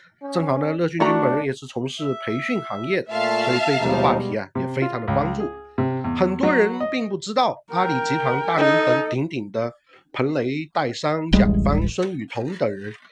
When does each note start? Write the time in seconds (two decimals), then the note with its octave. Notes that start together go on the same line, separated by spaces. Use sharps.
0.22 C#4
1.00 A3 D4 F#4 A#5
1.99 E5
3.09 A#2 A3 F4 E5 F5 A5
3.78 D#2 B2 F3 G3 G#3 D#4
4.55 C3
4.82 F4
5.08 C#2
5.40 G#4
5.78 C3
6.04 E2
6.43 F#3
6.80 D#5
7.72 A#4 G5
8.58 D#4 A4 D#5
11.33 D1 A1 G3 G#3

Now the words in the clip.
正好呢，乐讯君本人也是从事培训行业的，所以对这个话题啊也非常的关注。很多人并不知道，阿里集团大名等鼎鼎的彭雷、戴珊、蒋方、孙雨桐等人，